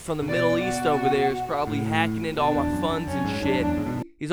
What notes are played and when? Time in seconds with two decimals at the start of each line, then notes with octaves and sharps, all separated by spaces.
0.22 C#3
0.28 B2 D5
0.62 F#4
1.67 A2
2.37 B2 D4
2.55 E2
2.72 F#2
2.90 F#2
3.07 F#2 C#4
3.25 G#2
3.42 F#2 D4
3.60 E2
3.77 G#2
3.86 B2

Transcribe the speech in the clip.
from the Middle East over there is probably hacking into all my funds and shit. He's